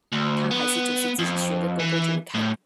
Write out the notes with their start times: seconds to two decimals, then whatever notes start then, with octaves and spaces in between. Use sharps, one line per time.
0.12 D2
0.51 B3
1.19 F2
1.79 E3
2.34 A2